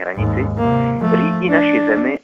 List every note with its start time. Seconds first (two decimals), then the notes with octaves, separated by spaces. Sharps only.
0.15 D#2 G#2
0.58 C3 A#3
0.98 F3 A3
1.49 D4